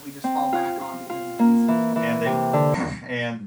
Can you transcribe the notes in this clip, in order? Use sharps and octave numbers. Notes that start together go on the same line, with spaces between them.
C4
F4
F4
F4
A#3
E3
E3
C3
D3